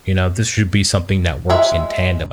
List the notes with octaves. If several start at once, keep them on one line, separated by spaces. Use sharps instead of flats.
G#3 G#4 E5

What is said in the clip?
You know, this should be something that works in tandem.